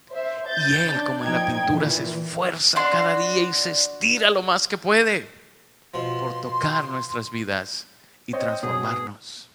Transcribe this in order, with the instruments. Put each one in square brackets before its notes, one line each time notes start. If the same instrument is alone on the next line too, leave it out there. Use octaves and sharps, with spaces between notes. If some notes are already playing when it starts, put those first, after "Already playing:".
[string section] C5 E5
G6 A6
D4
A#2 F3 D#4 G5 G#6
A#2 E3
[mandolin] D4 F#4 C6
[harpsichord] B2 F3 [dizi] C6
[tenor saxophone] C4 [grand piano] C#5 D#5
[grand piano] B2 [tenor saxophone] G#4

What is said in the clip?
Y Él, como en la pintura, se esfuerza cada día y se estira lo más que puede por tocar nuestras vidas y transformarnos.